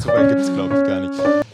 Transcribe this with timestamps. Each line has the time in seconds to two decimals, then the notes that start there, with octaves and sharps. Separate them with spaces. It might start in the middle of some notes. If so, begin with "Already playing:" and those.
0.08 D5
0.17 C#4 C#5
0.71 C#4 C#5
1.19 C#5
1.25 D4 D5